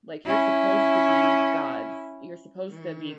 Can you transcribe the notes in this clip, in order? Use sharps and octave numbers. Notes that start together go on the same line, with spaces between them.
C#4 E4